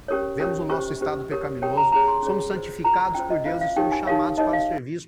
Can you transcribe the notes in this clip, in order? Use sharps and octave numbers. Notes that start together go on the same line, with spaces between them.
C#4 G4 A#4 C#5
C#4 G4 A#4 C#5
C#4 G4 C5 C#6
C#4 G4 C5
G4 A#4 C#5
G4 A#4 C#5 G5
A#5
C#4 G#4 C#5 A#5
C6
C#4 G#4 C#5
F4 C5
F4 C5 A#5
C#4 F4 C5 G5
D#5
C#4 F4 C5 F5
F5
D#4 G4 A#4 C#5 G5
G#5
D#4 G4 A#4 C#5 F5
D#4 A#4 C#5 D#5
F5